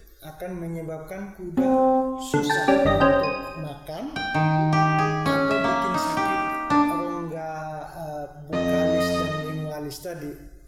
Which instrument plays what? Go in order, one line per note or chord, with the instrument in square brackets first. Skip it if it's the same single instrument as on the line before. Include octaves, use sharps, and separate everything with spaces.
[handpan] C4
[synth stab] D3
G5 A5
G3 C#4 G4
G1 G3 D#5 A#6
C#4 C5 D#5 G5
D#7
[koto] G5
D#3
G4
G#4
C#4
E5
A#3
D#4
G4
D4
[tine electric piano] F2 [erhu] D#5